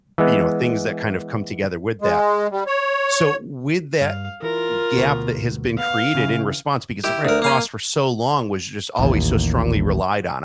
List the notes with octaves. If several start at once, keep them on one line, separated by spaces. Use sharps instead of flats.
E3 G#3 B3
G#3
G3
C#5
G2 F5
E3 F4 A#4
D2 B2 B3
B3 F5
C#3 E3 E4
E4 G4
D2 A#4
A#3 F5 G#5
A1 D#2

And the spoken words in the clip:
you know things that kind of come together with that. So with that gap that has been created in response because the Red Cross for so long was just always so strongly relied on.